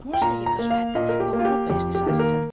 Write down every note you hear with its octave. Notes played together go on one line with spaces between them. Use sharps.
G5
A#2 A#5
A#5
A#3
F5
A#2 D#5
A#4
G4
A#3
F4
G4
F2 G4
G4
D#3 A#3 G4
A#4